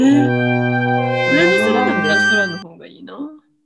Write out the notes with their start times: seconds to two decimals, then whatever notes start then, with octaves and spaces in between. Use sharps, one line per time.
0.11 B2 G5
0.98 C5
1.57 G#2 G4
2.04 G6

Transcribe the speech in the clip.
ねちょっとこれの空だったら空の方がいいな。